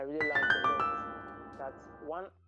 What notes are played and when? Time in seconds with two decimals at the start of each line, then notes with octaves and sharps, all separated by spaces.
0.21 B6
0.35 A6
0.43 F#6
0.50 G6
0.64 D6
0.80 E6